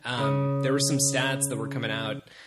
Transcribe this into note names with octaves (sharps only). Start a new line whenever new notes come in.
C#3 D#6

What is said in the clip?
Um, there were some stats that were coming out